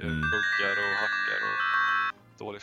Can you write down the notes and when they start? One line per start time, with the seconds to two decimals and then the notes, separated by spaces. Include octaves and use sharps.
0.08 F#6
0.23 D6 G6
0.33 G#6
0.38 F#6
0.43 A#6
0.52 D6 B6
0.68 F#6
0.83 D6 A#6
0.92 A6
0.98 F#6
1.03 G#6
1.13 D6
1.28 F#6
1.43 C#6
1.58 E6 G6
1.74 C#6 G6
1.88 E6 G6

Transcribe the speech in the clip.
eh, Mm. buggar och hackar och dålig